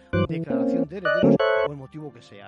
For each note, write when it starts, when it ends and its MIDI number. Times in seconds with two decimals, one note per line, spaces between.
0.13 0.25 43
0.13 0.25 52
0.13 0.25 54
0.13 0.25 72
0.13 0.25 86
0.13 0.25 90
0.29 0.43 52
0.50 0.83 58
0.50 0.83 60
0.50 0.83 61
1.05 1.22 74
1.05 1.22 75
1.05 1.22 90
1.23 1.36 50
1.23 1.36 54
1.23 1.36 57
1.23 1.36 58
1.23 1.36 60
1.23 1.36 61
1.40 1.66 69
1.40 1.66 72
1.40 1.66 73
1.40 1.66 76
1.40 1.66 85
1.40 1.66 90